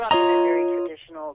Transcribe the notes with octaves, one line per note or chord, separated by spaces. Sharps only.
F4 C#5 D#5 A#5